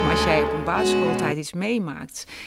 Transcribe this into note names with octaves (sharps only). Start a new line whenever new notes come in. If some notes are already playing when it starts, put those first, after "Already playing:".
Already playing: D2 C#3 G#3 A4
B2 G#3 C#4 F#4